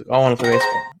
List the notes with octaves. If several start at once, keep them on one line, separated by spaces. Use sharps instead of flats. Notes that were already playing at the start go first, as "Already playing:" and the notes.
A#5
C5
A#5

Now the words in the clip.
"Oh, I want to play baseball.